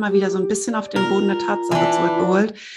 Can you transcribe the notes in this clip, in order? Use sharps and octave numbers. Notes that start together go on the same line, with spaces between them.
G4
D5
F4 A#4
E3 D4
F4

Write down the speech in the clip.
mal wieder so ein bisschen auf den Boden der Tatsache zurückgeholt,